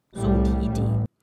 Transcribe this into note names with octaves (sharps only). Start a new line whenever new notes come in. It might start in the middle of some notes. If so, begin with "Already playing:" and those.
C2 A2 G3
A1